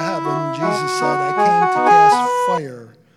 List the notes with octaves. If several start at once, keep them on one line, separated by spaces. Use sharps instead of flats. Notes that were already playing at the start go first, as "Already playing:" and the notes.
Already playing: E4 E5
F#4
G#3 F#4 F#5
B3 D#4
G#3 G#4 G#5
F#4 F#5
B3 D#4
G#4 G#5
B3 B4 B5